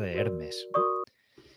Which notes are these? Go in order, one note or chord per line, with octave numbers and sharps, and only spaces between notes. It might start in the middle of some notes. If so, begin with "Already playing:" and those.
Already playing: F#4
F#4 A#4 D5
F#4 A#4 D5 C#6 D#6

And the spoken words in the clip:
de Hermes. ¿no?